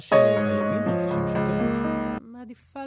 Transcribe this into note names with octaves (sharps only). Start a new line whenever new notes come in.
G#3 C#5 D#5
G#2
G#2
F3
C#2
C#2
A#3
D#4